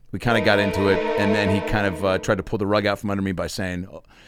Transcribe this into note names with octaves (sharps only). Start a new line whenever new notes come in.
A3 D#4 A#4 B4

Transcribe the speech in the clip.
We kind of got into it, and then he kind of uh, tried to pull the rug out from under me by saying,